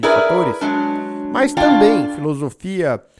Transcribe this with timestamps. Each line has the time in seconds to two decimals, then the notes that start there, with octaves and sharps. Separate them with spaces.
0.03 E4 G#4 A#4 B4 D5
0.61 F#3 G#3 D4
1.57 A2 D4 F4 D5 G5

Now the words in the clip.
de fatores, mas também filosofia